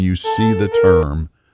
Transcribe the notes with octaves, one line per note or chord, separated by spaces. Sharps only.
A4
A#4